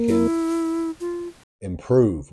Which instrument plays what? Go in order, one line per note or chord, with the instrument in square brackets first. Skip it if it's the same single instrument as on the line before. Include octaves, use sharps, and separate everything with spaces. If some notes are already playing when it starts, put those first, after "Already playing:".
Already playing: [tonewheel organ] A#3
[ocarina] E4
F4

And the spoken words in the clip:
can improve.